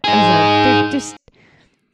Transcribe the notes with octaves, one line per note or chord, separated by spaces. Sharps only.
D#4 G#4